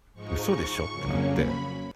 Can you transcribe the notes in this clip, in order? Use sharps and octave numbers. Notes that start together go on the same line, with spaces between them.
G#2 F3 G#3 D#4 C#6
F2 C#3 F#3 A#3 C#4
B5